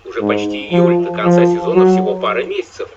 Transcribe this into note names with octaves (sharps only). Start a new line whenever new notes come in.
G#2
F3
F3
F#3